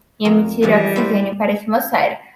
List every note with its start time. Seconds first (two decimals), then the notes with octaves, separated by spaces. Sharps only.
0.25 F2 A#4
0.63 E3 F3 G3 G#3
0.96 E4 C5 F#5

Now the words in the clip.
e emitir oxigênio para a atmosfera.